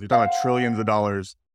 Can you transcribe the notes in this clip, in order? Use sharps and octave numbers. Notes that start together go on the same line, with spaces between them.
C5 F5 F#5